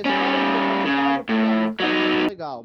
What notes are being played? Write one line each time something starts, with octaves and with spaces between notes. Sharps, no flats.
G3 C#4
C#3
A2
F#3 D#4